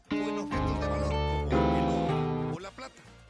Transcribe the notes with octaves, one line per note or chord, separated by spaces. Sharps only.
G#3 D4
G1 D2 G#2 C4 C6
D5
A4
E3 A3 C4 D#4 F4 G4 G#4 B4
B2 D#3 G4 A4